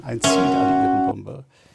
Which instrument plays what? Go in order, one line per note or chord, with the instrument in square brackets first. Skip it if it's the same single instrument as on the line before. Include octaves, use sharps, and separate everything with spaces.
[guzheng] C#4 [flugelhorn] F#4 [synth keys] E5 C6